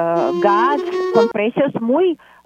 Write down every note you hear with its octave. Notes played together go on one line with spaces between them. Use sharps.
F4
G#4
F#4
F4
F#4
A#4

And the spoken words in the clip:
gas con precios muy